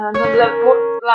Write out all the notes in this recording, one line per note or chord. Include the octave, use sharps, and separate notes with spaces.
C#5
C#4
A#4
C#4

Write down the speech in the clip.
Ah, entonces,